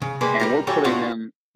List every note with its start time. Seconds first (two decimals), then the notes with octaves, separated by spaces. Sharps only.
0.02 C#3
0.21 G3 G#3 A#3 B4
0.40 G3 G4 A#4
0.67 E3 G3 F#4 G4 A4 C#5
0.84 A2 B3 D4 F4 F#4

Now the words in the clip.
and we're putting them